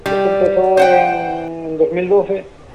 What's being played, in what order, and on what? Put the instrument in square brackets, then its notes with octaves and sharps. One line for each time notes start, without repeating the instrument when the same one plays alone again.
[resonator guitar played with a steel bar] G3
C5 F#5 G5